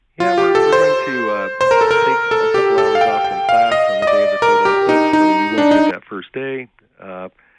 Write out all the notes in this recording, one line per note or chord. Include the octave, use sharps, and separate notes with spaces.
F4
G4
A4
C5
C5
A#4
A4
A#4
A4
G4
A4
F5
G5
G5
F5
D#5
D#5
D5
A#4
G4
D#4
D#4
D4
D#4